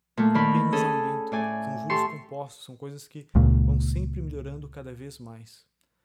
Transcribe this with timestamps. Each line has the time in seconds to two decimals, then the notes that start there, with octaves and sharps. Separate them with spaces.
0.17 A#2 A3
0.34 D#3 A#3 A#4 D5 B5
0.72 C#4 G#4 A4
1.32 A2 D5 G#5
1.90 G4 A4 C6 C#6
3.35 C#2 A#2